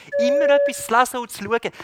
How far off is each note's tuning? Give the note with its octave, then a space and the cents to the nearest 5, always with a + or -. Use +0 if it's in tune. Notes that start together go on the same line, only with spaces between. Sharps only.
C#5 +45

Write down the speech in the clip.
immer etwas zu lesen und zu schauen.